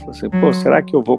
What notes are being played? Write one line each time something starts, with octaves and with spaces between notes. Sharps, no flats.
F#3